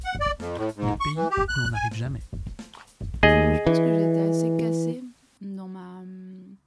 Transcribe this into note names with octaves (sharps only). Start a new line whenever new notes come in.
F#5
D5
F2
A2
G#2
C#6
E3
G4
F#6
G#5
D#2 G#4 D#5
E3